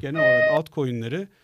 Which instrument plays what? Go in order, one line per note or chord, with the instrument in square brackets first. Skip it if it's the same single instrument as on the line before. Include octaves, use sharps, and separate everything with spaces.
[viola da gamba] D#5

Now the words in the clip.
genel olarak altcoin'leri